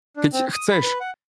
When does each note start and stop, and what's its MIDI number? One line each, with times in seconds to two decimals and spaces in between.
0.17 0.27 62
0.33 0.45 60
0.53 0.65 87
0.72 0.83 83
0.83 0.98 71
1.01 1.10 78